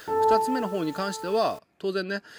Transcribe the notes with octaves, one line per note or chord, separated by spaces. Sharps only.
A4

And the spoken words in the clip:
二つ目の方に関しては、当然ね、